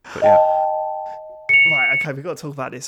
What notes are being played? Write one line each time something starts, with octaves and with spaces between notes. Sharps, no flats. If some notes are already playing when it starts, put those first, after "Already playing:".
D#5 G5 A5
C#7 F7